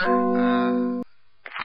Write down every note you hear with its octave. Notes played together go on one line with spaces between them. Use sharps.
G3 B3 F#4 B4 F5 C6